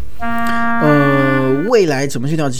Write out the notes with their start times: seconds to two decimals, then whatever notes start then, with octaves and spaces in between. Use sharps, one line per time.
0.21 A#3
0.85 D4